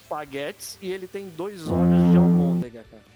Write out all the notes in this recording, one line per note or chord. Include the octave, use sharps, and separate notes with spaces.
F2